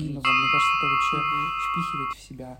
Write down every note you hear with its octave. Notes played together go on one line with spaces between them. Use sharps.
C#6 D#6 E6 C7 E7